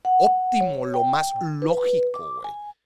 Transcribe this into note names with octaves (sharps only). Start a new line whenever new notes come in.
F#5
C#5
G5
B4
D6
G#5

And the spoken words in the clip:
óptimo, lo más lógico, güey.